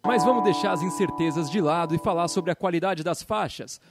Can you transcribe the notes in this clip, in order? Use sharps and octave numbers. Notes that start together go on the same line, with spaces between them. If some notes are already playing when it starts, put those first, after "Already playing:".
D3 E3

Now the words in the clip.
Mas vamos deixar as incertezas de lado e falar sobre a qualidade das faixas.